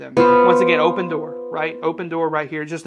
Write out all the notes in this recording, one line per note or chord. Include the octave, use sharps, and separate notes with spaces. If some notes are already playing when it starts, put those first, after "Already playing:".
B3 F4 C5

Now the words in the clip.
him. Once again, open door, right? Open door right here. Just